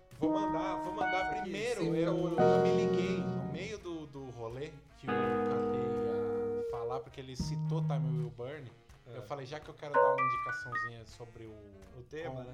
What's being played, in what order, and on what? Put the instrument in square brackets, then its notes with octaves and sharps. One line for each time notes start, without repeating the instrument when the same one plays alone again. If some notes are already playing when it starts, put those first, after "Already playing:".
[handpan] D#4
F#5
[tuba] E3
[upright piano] F1 [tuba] F#3 [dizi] F#4 [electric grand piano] A#4 D#5 F#5
[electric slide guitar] G#2 B3 G#4 [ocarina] A#4
[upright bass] D#3
[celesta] B4 C#5 D#5 A#5 C6 F#6
D6 B6 D7
F#6
D#6 A#6